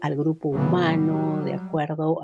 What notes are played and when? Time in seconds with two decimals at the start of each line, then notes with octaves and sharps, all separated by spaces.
0.52 A2 C#3 E3 F#3 A#3 B3
0.85 F#3 G3